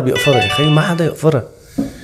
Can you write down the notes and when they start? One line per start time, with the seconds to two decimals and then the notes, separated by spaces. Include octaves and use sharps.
0.16 B4
0.24 A5
0.33 F#5
0.41 A5
0.50 D5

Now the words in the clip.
بيقفرها يا أخي ما حدا يقفرها